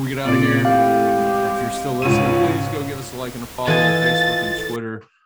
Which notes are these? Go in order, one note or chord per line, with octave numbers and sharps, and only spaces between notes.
A#2 C4 D5
E3 A3 G4 F5
G#3
C#2 G#2 B2 C#5 D#7
E3 F4 A4 D#5 G#5 A6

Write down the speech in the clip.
we get out of here, if you're still listening, please go give us a like and a follow on Facebook and Twitter.